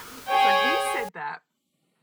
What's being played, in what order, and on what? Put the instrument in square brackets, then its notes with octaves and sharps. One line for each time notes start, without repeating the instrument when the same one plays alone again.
[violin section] G#4 C#5 G5